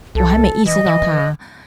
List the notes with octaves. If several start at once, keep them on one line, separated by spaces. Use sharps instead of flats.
C2 A4
E3 D#5
E3